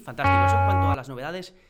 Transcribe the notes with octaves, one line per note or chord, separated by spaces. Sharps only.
F#2 C#4